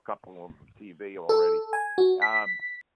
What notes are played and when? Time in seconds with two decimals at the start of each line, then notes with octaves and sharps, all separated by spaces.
1.29 A4
1.73 G#5
1.98 F#4
2.22 B6